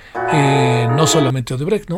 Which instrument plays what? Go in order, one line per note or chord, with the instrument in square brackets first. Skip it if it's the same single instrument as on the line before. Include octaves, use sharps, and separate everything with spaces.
[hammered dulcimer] A#2 E4 F#4
[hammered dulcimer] D#5 [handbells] G#5 A5 B5
[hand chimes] A4
[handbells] D#4 G#4
[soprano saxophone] E4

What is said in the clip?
eh, no solamente Odebrecht, ¿no?